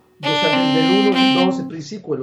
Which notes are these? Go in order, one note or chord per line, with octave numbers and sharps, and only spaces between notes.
D4
C4
C4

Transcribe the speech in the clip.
o sea, desde el 1, del 2, el pre-sequel.